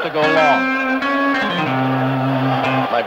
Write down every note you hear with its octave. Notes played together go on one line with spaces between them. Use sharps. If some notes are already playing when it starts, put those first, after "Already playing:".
C#4
C4
C#4
C4
G#3
F3
D#3
C3
C3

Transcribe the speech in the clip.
to go long. Might